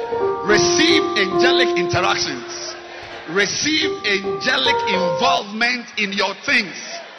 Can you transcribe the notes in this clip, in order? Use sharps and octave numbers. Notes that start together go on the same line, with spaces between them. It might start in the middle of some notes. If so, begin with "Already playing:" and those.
Already playing: A#4
A#4
G4
F4
G4
F4
G4
G4
A#4
C5
F5